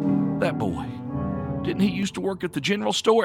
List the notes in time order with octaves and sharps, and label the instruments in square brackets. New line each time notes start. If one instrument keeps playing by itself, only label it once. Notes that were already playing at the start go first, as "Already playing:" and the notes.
Already playing: [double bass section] D#2 D#3 G3 C#4
[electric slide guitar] B2
B2
B2
B2
[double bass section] D#2 C#3 G3 C#4
[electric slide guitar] B2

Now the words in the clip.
that boy. Didn't he used to work at the general store?